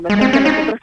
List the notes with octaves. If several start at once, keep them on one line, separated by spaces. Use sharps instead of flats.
G#3
C4
C#4
D#4